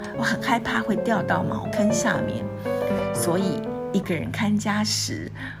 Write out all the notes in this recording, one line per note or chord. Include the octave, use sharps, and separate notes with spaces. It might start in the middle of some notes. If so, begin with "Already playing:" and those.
Already playing: G#3
C#3 C#5
A3
A3
C#5
F#3
C5
C#3 C5
C#5
A3
G#3 E5
D#5
F3 D5
C#5
G#2 C5
G3
B3 C#5
D5
G3
D5
A#2
A3
B3